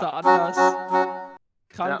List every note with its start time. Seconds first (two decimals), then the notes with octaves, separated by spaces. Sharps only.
0.24 F#3 C#4 F#4
0.56 F#3 C#4 F#4
0.90 F#3 C#4 F#4